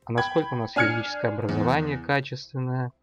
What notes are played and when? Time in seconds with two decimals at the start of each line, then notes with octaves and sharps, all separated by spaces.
0.18 G5 B5 G#6
0.76 D4 G#5 F6 G#6 C#7
1.49 E2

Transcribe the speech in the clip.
а насколько у нас юридическое образование качественное.